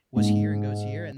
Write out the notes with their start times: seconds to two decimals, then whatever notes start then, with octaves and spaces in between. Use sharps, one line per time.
0.16 G#2